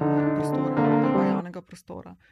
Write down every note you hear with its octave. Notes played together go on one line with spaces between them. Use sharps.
D3 D#4
D4
D#4
D3
C4
D3 A#3
A3
A#3
C4
G3